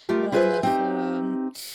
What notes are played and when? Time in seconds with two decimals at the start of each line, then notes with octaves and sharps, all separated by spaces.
0.09 A3 F4 G4 A#4
0.32 E4 F4 G#4 B4 C5 E5
0.63 C4 D#4 G4